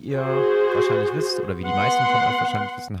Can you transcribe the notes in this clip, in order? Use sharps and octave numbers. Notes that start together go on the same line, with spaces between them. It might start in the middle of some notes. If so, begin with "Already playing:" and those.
F#4 G#4 C5
B3 F#5 C6